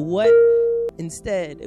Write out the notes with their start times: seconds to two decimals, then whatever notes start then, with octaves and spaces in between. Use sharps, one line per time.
0.24 A#4